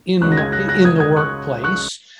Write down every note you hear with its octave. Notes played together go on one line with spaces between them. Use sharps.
C#2 C#3 G#3 F#4 C#6 F#6
A#6
D#6 G#6
F#6 A#6
F#6 A#6
D#6 G#6
D#6 G#6
C#6 F#6
C#6 F#6